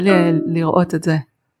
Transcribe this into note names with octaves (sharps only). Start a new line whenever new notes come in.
D4 E4 F#4 D5 D#5